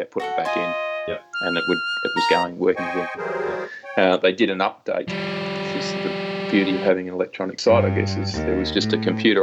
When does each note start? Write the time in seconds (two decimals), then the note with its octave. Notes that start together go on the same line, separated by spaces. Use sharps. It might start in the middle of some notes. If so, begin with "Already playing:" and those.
0.20 F#4 A4 F#5
0.45 F4 D#5 G#5 C6
1.33 F6
2.17 A#5
2.76 C5 D#5 G5 G#5 C#6
3.17 E3 F#3 G3 G#4 A#4 C5
3.84 C#5 G5
5.08 F3 G3
7.66 G2
8.34 D#2
8.79 A2